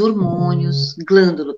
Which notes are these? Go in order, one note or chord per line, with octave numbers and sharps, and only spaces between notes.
C3
B2
D#3
C#3